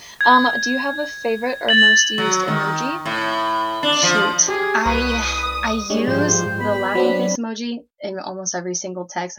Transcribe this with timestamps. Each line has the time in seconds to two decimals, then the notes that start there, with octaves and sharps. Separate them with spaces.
0.21 G#6
1.69 A6 F#7
2.18 F#3
2.48 D#3
3.05 A2
3.83 D4
4.03 F3
4.48 G4 G#4
4.86 C2 B4 C#6 D#6
5.90 G3 G#3 D4 C#5
6.07 G#2 F3 G4 C5
6.60 B3 B5
6.95 F#3 C4 D4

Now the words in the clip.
Um, do you have a favorite or most used emoji? Shoot, I I use the laughing face emoji in almost every single text.